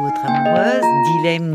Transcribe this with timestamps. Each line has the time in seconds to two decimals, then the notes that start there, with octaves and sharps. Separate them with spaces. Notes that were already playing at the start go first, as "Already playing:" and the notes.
Already playing: G#5
0.09 D#4
0.28 A#3 G5
0.46 G#4 D#5
0.63 A#3
0.82 F4 A#5